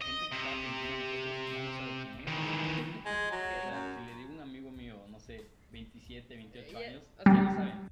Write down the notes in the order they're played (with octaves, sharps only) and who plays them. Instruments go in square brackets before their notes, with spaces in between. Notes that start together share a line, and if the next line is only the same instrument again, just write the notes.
[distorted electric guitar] D#5
C3
D#3 E3
[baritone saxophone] G#3
F#3
F#2
[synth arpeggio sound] G3